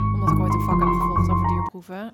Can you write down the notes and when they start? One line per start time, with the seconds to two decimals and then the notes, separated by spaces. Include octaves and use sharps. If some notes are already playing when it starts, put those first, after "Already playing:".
Already playing: G#1 G#2 C#6
0.27 G#1 G#2 D#3 C#6
0.50 C6
0.71 F#1 F#2 F3 C6
0.82 C#6
0.87 C6
1.01 C6
1.16 F#1 F#2 F3 C#6
1.31 C6
1.44 A#5